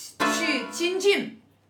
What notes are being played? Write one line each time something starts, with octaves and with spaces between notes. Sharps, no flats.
A3 D4 F4 F#4 B4 E5